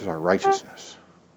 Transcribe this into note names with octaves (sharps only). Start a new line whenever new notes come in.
G4